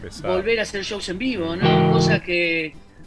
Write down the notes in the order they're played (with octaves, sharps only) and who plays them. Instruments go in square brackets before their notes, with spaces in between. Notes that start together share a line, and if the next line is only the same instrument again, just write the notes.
[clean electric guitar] C#2 G#2 E3 F#4 A#4 G5